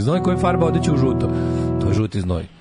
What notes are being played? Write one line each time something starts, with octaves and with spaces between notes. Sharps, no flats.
E2 B2 F#3 F#4
F#4
E4